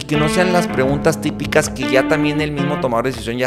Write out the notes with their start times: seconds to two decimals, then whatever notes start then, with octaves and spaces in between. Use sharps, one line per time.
0.15 A3
0.69 G#2
1.82 D4
2.58 F3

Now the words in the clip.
que no sean las preguntas típicas que ya también el mismo tomador de decisión ya